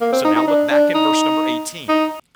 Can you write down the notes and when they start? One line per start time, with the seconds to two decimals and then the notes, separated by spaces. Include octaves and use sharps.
0.01 A#3
0.13 C4
0.25 D#4
0.36 D#4
0.47 D4
0.71 D4
0.95 D#4
1.89 D#4